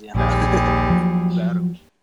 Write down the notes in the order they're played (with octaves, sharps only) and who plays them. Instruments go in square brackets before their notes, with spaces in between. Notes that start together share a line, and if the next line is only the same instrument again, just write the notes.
[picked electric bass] A#1 [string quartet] D#2 G3 G#4
[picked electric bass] F3 F#3